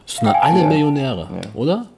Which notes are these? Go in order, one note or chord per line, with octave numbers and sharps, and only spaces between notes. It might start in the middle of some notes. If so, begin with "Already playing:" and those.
F5
G5
G#5
A5